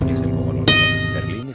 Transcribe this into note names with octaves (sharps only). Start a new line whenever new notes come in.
G#1 E2 C3
D#5